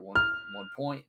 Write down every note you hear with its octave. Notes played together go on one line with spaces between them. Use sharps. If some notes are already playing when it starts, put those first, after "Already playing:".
F6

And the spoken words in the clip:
one, one point.